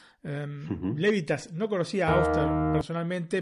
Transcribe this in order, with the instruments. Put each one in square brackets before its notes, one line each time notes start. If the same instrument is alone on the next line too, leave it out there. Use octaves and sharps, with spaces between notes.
[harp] D#2 A#4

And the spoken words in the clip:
Em, Levitas no conocía a Auster personalmente,